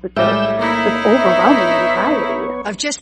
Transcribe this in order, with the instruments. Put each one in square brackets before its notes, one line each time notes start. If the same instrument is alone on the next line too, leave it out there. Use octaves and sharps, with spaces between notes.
[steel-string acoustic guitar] A2 [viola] G3 [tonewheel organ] G#3 E6 G6
[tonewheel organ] A#3 [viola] D#4 E4
[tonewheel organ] B3 C#5 [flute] E5